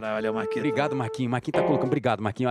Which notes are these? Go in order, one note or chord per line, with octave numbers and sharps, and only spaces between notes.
A4
F3 G3 G#3 F#4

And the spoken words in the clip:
Xará, valeu, Marquinho. Obrigado, Marquinho. Marquinho tá colocando. Obrigado, Marquinho.